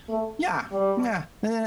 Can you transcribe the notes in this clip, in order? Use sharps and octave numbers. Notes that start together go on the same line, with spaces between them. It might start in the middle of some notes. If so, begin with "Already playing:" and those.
A3
G3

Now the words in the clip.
ja, ja